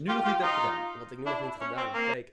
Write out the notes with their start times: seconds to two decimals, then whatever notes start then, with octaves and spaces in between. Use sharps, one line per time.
0.08 F4 G4
0.25 F4 G4
0.43 D#4 F4
1.26 D4 E4
1.61 C#4
1.77 C4
1.94 A#3